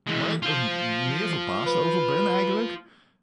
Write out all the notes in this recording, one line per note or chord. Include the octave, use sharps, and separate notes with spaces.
E3 G#3
F4 C5
B4